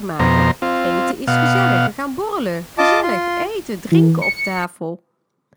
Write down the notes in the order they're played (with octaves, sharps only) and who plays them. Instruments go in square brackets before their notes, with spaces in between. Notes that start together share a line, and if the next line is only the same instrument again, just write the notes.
[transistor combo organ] F2 B2 C5 A#5
C4 F4
B2 F5 F#5
[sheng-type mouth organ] F4 D#5 A5 D6
F4 C6
[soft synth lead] E3
C#7